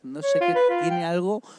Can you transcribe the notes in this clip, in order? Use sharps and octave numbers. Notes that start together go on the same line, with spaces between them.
C#5
F4
B4
F4
G5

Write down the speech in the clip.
No sé qué tiene algo